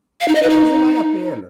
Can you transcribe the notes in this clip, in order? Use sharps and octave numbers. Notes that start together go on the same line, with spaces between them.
F5
D#4
D#5
B4
D#4